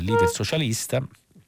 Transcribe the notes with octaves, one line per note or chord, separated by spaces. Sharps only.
A#4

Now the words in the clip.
leader socialista,